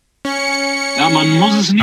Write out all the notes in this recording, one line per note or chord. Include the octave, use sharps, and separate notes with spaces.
C#4 C#7